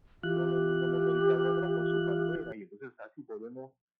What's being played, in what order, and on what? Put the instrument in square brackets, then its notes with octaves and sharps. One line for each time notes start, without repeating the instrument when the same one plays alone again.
[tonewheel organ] E3 F4 F#6 [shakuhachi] G4